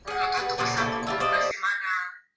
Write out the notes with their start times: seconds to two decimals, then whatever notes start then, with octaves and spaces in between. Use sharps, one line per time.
0.08 G#4 F#5
0.37 G3 B4
0.58 A#2 C#3 F3 A#3
0.77 D3 A#3 E4 A4
1.07 G3 F4 E5
1.20 C5 D5 D#5